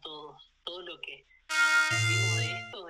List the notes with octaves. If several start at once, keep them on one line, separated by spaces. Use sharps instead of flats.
D#4 F6
A2 F5